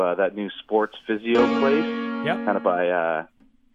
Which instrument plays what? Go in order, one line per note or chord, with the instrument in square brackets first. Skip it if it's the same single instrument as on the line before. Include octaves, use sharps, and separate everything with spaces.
[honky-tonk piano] A#3 C#4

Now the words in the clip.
uh, that new sports physio place. Yep. Kind of by, uh,